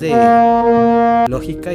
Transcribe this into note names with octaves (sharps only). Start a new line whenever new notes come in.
A#3
A#3